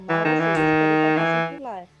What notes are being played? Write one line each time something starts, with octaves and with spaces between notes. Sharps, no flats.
E3
D#3
E3
D#3
E3